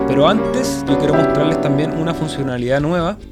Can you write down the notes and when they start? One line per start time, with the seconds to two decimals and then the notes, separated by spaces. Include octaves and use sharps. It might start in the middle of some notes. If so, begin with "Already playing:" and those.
Already playing: C#3 G3 A#3 C#4 F#4
0.11 C#3
0.36 G3 A#3 C#4
0.63 C#3
0.87 F#3 B3 D4
1.13 C#3 E4 G4
1.39 F#3 B3 D4